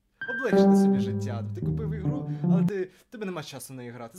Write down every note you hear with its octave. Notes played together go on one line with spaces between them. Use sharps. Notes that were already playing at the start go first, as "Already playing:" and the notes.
G6
G3
G#2
D#2
D3
F3